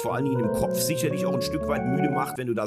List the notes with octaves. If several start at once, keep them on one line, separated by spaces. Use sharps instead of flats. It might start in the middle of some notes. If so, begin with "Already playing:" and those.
Already playing: A#4
B2
B2
B4
A3 C5
F#3
B2
B2
F#3 C#5
D3
D2
A3
G5
F#3 F#5
D3
F#5
F#5